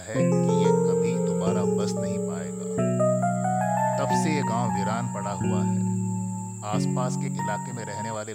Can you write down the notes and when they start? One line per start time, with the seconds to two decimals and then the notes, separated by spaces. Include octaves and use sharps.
0.15 C3 F3 C5
0.32 G#4
0.49 A4
0.65 A#4
1.47 A#2 F#3 A4
1.64 G#4
1.80 G#4
1.97 D5
2.78 B2 F#3 E5
3.00 D#5
3.22 F5
3.44 F#5
3.61 G#5
3.77 A5
3.93 A5
4.10 B2 F#3 A5
4.43 A#5
4.69 G#5
4.75 A5
5.41 A2 F#3
6.73 C#3 F#3
7.39 A#5